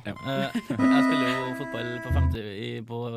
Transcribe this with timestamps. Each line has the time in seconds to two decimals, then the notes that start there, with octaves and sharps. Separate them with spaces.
0.16 C6
0.79 C4 B4 D#5 E5
1.43 E4
2.10 E2 C3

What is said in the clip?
ja. uh, jeg spiller jo fotball på, 50, i, på